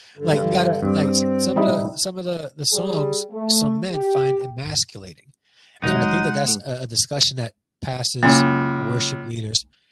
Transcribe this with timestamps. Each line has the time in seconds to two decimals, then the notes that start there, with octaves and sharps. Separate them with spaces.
0.17 G2 D3
0.83 G2 C4
1.56 G3 D#4 E4
2.72 G3 G#4
3.31 A3
3.91 G4
5.84 F1 D#3 F#3 G#3 D#4 F#5
8.23 C#2 F#2 A#3 E4